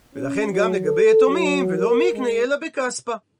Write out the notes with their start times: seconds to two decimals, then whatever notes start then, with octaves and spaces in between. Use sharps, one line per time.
0.14 C#4
0.51 F#3
0.85 A4
1.27 F#3
1.78 A#4
2.13 G#3